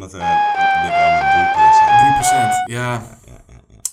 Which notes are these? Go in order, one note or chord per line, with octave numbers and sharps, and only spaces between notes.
G#5
G5
F5
G5
A5
G#5
F#5